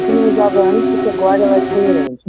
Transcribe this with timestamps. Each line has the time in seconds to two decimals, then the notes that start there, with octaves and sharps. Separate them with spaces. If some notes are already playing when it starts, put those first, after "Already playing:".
Already playing: C3 F#3 F#4
0.09 C#4
0.24 C3
0.38 F#4
0.53 F#3
0.68 C#4
0.82 C3
0.98 F#4
1.12 F#3
1.27 C#4
1.41 C3
1.56 F#4
1.71 F#3
1.85 C#4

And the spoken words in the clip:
que não usava antes, porque agora ela é tolerante.